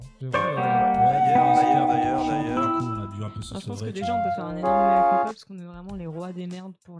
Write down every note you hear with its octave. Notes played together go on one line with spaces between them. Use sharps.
C5 D5 C#6
G3 A#3 G4 F#5
B3 D#4 G5
E4 E6
F5
D#3
C#4 F4 G#4 C#5 F5